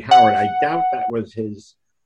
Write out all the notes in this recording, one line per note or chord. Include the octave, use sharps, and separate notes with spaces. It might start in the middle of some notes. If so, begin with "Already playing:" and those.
F#5